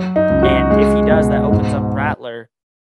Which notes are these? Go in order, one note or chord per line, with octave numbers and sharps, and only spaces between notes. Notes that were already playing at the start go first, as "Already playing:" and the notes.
Already playing: F#3
D#4
C#2
F#4
G#3
B2
G#2